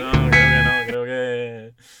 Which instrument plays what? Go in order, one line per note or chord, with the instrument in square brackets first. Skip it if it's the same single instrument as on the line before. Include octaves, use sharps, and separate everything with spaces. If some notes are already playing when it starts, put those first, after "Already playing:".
[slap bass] D2 A#2 D3
[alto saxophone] G#5 [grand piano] B6 C#7